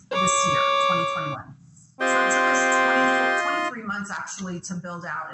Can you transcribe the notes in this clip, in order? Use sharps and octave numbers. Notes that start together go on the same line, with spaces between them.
C#5 D6
C4 F4 G4 D#5 C6